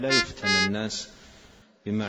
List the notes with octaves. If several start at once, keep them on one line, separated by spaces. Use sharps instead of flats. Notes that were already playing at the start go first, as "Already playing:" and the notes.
F4
G#4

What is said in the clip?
لا يفتن الناس بما